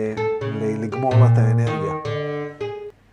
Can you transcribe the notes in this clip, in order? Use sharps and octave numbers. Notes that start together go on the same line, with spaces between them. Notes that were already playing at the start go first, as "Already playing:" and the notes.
A4
C#3
G4
A#2
D#3
D3
G#4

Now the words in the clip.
לגמור לה את האנרגיה.